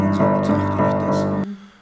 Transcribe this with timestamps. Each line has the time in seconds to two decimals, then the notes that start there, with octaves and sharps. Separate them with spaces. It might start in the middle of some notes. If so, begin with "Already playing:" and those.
Already playing: G1 G2 E3
0.20 G1
0.49 G2
0.79 G1
1.08 G1